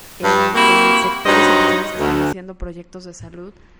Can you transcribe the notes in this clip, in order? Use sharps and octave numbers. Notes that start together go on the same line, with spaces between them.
G2
A#3 C4 E4 F#4 G4
G2 F#3 D#4 C5 D#5
D2